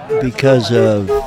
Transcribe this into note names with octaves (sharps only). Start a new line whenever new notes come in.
A4
G#4
G4
G#4